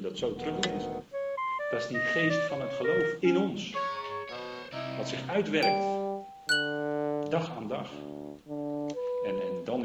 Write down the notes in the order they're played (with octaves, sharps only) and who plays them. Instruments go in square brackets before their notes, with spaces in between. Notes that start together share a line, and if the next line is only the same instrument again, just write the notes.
[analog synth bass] E1
[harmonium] D2 D#3 B3
[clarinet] C#5
C6
D5
D#5
D5
C#5
A#4
C#4
[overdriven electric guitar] G#4 A#5 [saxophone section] C#5
[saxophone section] C#5
[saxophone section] B2 [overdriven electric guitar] C5 C#5
[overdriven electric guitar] C3 D5 [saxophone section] D#4 E4
[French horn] G3 [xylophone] G5
[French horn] D3 [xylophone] F#6 F#7
[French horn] D2
D3
B4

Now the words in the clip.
dat zo teruglezen. Dat is die geest van het geloof in ons. Wat zich uitwerkt. Dag aan dag. En, en dan